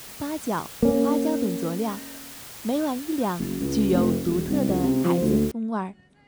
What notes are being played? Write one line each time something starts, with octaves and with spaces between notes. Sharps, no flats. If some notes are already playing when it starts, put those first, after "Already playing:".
A#3 C#4
F#1
C#2
F1
E1
C2
C#2
C3
F3
D2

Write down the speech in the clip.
八角、花椒等佐料，每碗一两，具有独特的海鲜风味儿。